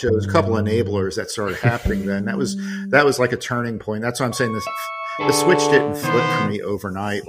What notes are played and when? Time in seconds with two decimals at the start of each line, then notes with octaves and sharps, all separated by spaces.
0.07 G2
1.85 G3
4.29 C#6
4.67 E5
5.20 D3 G#4 A4 B4
6.02 B2 D#3 E3 B3 C5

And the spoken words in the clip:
There was a couple enablers that started happening then. That was that was like a turning point. That's why I'm saying this the switch didn't flip for me overnight.